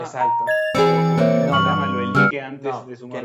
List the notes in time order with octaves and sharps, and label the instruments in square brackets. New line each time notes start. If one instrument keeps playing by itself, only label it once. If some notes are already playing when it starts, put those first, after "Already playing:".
[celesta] A#5
[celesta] D#5 G#6 [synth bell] A6 F7
[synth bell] E3 D5 C#7 [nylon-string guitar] C4 G#4 [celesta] E6
[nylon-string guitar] A#3 C4 [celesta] C5 C#5 E5
[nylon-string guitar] G2 [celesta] C#6 F6 F#7
[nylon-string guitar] C#3 G3 B3 [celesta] E6 F6 C#7